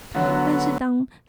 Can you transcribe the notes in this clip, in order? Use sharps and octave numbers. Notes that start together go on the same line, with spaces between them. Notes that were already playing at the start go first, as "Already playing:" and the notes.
D3 F#3 B3 F#4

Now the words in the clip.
嗯、但是当